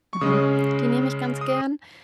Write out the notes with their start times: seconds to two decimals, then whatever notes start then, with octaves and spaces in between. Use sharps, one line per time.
0.13 C#6
0.21 C#3 G#3 C#4 D#6
1.41 D#6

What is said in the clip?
Mhm. Die nehme ich ganz gern.